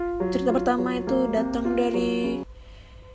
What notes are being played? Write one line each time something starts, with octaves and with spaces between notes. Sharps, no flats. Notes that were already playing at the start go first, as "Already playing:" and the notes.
Already playing: F4
F#3
F4
F#3
A#3
C3
F4
F#3
C#3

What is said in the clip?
cerita pertama itu datang dari